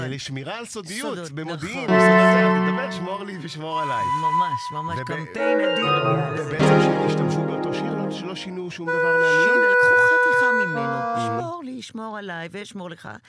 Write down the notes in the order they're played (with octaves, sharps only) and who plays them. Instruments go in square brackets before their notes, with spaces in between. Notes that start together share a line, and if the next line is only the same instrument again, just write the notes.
[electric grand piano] F#3 [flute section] A4 E5 C6
[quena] B5
[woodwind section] C#4 D#4 A#4 B4
C5 F6
E2 A2 D3 F4 D#6
A2 C3 D#3
[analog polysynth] D#3 G3 C4 F4 G#4 A#4
[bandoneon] B4
A#3